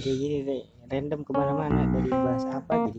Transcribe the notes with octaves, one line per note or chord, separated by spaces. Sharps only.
C#4
B1
C4
A#3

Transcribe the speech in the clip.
kayak gini deh random ke mana-mana dari bahas apa jadi